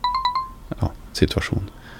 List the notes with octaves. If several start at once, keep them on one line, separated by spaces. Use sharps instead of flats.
B5
C6
B5
C6